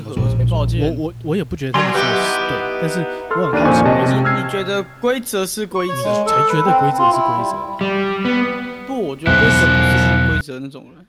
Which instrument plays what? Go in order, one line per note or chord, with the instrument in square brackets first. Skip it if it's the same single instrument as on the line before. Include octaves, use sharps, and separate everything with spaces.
[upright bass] A#1
[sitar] F#3 [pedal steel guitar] A#5 C6
[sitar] B3 G4 [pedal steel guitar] D#4 E4 F#5
[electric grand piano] A4 C6 F6
D#2 D4 D5 F#6 D#7
F2 A#2 C#4 C5 G#5 C#6
C3 D#5 A5 C#6
C3
E6 F6 G#6 C7
[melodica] C#6
C#5
G#3
A4
B4
C4
F4
E4
G3
[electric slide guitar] G3
B3
[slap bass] B1 E2 [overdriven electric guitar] E4 C5 [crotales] F#6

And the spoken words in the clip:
合欸。怎？抱歉，我我我也不觉得他们说的是对，但是我很好奇为什么你你觉得规则是规则你？才觉得规则是规则吧？不，我觉得规则不你是规则那种人。